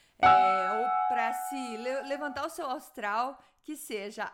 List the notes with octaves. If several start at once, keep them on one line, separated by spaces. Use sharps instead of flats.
F#5 G#5 E6